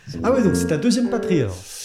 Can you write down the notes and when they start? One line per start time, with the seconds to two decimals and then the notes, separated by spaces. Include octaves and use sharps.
0.14 E2
0.24 C#4
0.34 A#3
0.44 F2 A#3
1.05 G3
1.18 A3
1.31 G3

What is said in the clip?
Ah ouais, donc c'est ta deuxième patrie alors.